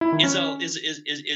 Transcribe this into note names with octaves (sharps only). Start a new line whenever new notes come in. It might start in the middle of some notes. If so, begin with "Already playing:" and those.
E4
D#3
C#4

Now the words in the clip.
is a is is, is